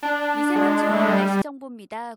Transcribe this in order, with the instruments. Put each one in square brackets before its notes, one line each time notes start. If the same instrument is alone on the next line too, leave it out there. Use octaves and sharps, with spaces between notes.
[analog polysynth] D4
G#3
A3
G#3
G3